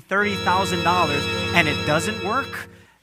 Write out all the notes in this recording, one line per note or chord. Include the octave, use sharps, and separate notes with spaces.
F2 G#2 A#4 E6 G#6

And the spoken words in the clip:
30,000 dollars and it doesn't work,